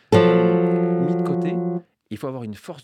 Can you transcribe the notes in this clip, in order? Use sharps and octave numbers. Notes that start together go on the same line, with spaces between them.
F3 F#3 A4